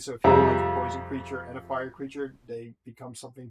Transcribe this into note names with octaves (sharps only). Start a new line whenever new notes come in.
F2 C3 G3 G#4 E5 A#5